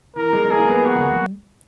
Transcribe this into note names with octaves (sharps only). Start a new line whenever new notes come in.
E3 A#4
G#3
A#3 G#4
B3
F#4